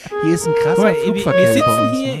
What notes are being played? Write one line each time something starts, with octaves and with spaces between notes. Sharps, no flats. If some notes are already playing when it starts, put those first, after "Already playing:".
G#4
A#4
C#5
D#5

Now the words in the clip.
Hier ist ein krasser mal, wir, Flugverkehr wir über sitzen uns. hier ne?